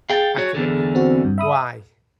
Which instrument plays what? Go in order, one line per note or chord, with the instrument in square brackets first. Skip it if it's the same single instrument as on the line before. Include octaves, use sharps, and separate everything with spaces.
[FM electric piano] G#4 A6 [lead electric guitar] F5 G5
[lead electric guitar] F#4 C#5
E2 D3
[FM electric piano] C4 F#4
G2
E5 B5 D#6